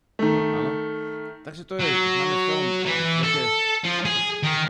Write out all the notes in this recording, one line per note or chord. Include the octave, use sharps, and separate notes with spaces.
D#3 A3
F#3
E3
A4
F3
G#4
D#3